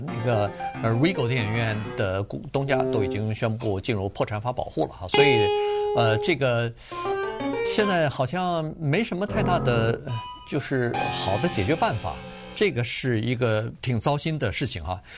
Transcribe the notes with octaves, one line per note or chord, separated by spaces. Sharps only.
A#2
F3
G4
F3
G5
C2
C4
A#4
E2
C#2
F#1
B2
C3
G#4
F4
G4
A3
C#4
A#4
G3
C4
F1 C#3
B5 D#6
F5
B1 F2 C3 B3 F4 D#5 G5 G#5
C5